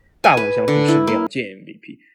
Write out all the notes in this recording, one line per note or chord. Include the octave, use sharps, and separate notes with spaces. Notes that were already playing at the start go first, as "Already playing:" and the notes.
G#5
B4
D3
E4
A#3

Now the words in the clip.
大谷翔平是两届 MVP，